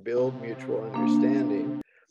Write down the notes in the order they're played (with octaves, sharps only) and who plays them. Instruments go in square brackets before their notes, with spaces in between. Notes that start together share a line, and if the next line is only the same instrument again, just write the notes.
[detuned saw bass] C3
[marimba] A#3 D4 F5